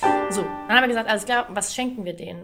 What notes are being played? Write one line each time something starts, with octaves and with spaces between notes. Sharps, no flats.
D4 G4 G5 A5